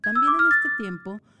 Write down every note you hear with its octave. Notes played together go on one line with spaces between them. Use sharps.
G#6
E6
D6
F6
A6